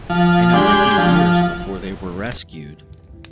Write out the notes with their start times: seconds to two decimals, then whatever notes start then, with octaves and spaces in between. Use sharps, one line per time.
0.10 F3
0.53 G#3 D4 G4
0.98 F3